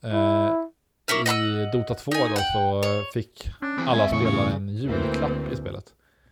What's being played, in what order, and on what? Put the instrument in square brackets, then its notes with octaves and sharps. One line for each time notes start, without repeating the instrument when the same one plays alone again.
[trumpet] E4
[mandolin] A#3 C#4 E4 F5
D#5 F#5 B5 E6
D#4 G#5
F#5 G5
C#5
[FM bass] C#4 [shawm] D4
[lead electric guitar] E2 [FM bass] C4
[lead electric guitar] G#3 E5 [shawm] G#5
[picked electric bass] E2 A2 [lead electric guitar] C#3 [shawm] C#6
[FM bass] C#4 [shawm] C#5
[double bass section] D2 [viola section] E3 A#3 C4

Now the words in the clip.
Eh, I Dota 2 då så fick alla spelare en julklapp i spelet.